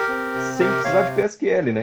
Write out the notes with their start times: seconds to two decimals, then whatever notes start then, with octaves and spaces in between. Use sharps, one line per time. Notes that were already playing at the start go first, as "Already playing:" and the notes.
Already playing: G4 A#4
0.09 C4
0.35 C3
0.59 C3 G4 A#4
0.84 C3 C#5 F5